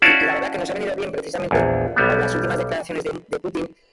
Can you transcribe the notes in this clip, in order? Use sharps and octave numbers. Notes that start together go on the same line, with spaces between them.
C#4 E4 F#4 D5 F5 A5
A#1 E2
B1 G3 B3